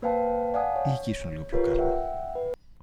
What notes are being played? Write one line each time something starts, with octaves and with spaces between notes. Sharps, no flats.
A#3 B4 C5 F5 G5 A5
D5 F5 F#5 G#5 A5 D#6
C#5
F4 G4 A#4 B4 C#5
E5 F#5 G5
B4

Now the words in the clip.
Ή εκεί ήσουν λίγο πιο κάλμα.